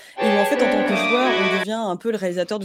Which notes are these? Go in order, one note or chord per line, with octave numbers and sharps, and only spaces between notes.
G4 G#4 B4 C#5 G5 A5
B3 C4 D4 C#5 G5
A3 A#3 D6 D#6
A3 F#4 D#5 B5 D6 G#6